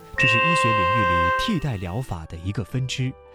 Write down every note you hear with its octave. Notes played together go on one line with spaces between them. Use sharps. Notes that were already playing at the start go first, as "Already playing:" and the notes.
C5 A#6 E7 F7